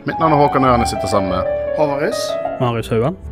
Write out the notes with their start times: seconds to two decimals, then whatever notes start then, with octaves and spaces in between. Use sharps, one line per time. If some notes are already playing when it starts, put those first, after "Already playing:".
0.11 G#5
0.21 F#5
0.28 G5
0.44 F#5
0.62 F#5
0.78 G5
0.95 E5
1.12 D5
1.28 C#5
1.46 D5
1.67 C#5
1.89 D5
2.11 D#5
2.29 E5
2.45 F5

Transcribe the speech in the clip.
Mitt navn er Håkon Ørne jeg sitter sammen med Havaris. Marius Haugan.